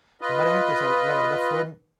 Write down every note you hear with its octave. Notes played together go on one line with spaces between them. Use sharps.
F4 B4 D#5